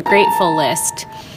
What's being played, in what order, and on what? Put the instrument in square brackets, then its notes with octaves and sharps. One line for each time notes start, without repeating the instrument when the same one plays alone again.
[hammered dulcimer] A5 A#5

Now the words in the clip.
grateful list.